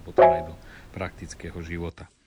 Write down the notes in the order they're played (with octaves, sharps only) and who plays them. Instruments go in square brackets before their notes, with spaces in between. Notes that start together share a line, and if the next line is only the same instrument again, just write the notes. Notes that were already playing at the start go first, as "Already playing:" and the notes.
[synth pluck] F#4 C5 C#5 D#5 E5 G#5